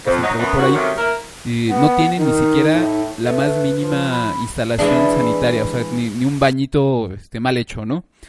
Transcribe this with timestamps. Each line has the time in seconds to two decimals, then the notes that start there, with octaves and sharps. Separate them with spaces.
0.06 F2
0.23 F#3 D#4
0.39 F#2 E3 B3
0.58 D#3 C4 F#4
0.74 C3 D#3 F#3 A3 C#4
0.97 A#3 E4 A#4
1.69 B3 F#5
2.18 D#3 D#4
2.73 A2
3.24 A3 B4
3.81 F3
4.11 B5
4.79 E3 G#3 D4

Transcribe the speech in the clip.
que se entregó por ahí, eh, no tienen ni siquiera la más mínima instalación sanitaria, o sea, ni, ni un bañito este, mal hecho, ¿no?